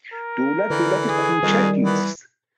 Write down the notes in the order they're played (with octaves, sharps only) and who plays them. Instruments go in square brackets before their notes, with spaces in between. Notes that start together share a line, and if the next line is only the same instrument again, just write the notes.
[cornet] A#4
[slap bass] D3 [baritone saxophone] E3
[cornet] G#4
[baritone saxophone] F2 [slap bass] D#3 [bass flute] G3
[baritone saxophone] E3 [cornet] B3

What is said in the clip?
دولت دولت کوچکی است.